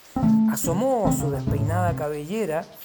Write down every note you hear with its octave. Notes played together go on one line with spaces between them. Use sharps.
C4
C3 D#3 G#3 A3 C#4
C3 D#3 G#3 C#4
C3 D#3 G#3 C4 C#4
C#3
C3
A2 C3 D#3 G#3 C#4
A2
G#2
C3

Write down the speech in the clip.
Asomó su despeinada cabellera